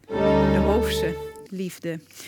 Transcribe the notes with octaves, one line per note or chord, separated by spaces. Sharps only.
D2 G3 C#4 D#4 A4
A4